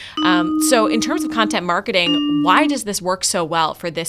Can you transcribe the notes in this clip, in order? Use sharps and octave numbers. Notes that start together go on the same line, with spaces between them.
D#4
D4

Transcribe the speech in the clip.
Um, so, in terms of content marketing, why does this work so well for this